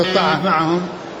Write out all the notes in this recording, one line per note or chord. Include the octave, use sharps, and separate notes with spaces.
F#3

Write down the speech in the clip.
الطاعة معهم